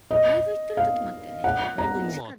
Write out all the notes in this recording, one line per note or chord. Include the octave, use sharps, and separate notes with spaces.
D#5
F5
F#5
A#5